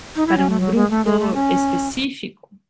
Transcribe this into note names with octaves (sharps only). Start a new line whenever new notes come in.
D#4
E4
C#4
A3
F#3
G#3
A3
G#3
A3
C#4